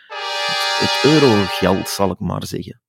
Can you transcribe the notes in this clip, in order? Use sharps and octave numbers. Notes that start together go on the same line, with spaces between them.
G4 G#4 A#4 D5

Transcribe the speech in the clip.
het, het eurogeld, zal ik maar zeggen.